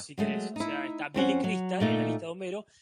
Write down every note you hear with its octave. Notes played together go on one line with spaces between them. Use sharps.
F#3 G#3 A3
D#4 E4
F2 C4 C#4 F#5
F#3
A#2 A3 D#4